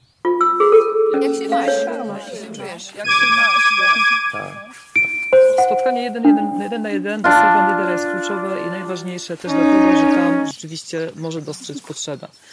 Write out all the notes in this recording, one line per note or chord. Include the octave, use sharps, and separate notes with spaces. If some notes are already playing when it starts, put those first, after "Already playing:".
F4
E6
G#4
A4
C#4
F5
C#5
D6 G#6 D#7
D7
C5
F#5
D4
D4 F4
C#4 D#4